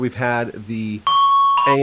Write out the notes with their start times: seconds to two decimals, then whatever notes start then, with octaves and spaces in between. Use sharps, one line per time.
1.07 C#6
1.57 B5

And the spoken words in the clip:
we've had the A